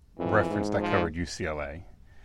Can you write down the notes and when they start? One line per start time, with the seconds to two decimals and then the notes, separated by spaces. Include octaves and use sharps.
0.19 F2 E3
0.50 G#2
0.80 F3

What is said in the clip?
referenced I covered UCLA,